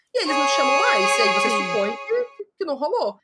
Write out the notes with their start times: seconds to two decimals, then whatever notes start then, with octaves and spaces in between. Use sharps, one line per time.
0.25 G#4 C#5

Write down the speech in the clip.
E eles não te chamam mais, e aí você Sim. supõe que, que não rolou.